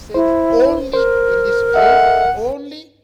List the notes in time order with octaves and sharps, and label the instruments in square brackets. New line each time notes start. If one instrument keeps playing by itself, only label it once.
[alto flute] E4 [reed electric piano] C5
[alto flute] A#4 [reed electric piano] C5
[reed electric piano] A4 D#5 E5 [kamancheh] F#5